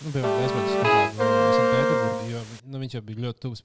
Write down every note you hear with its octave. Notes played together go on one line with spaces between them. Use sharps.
G3 A3
F#2 C#3 E4 G#4
A#3 C5